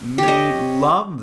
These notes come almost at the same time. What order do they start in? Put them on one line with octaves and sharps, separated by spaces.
G4 C#5 D#5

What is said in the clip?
may love